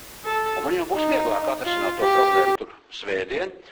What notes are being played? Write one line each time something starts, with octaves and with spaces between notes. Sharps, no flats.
A4
D#4
F4
G4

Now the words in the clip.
Un man jau būs vieglāk atrisināt to problēmu tur svētdien,